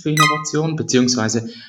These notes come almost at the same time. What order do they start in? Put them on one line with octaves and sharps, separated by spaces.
B6 D#6 C6